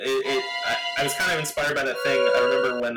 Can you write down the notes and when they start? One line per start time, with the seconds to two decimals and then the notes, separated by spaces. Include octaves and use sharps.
0.25 F5 B5
1.94 B4 C#5 F6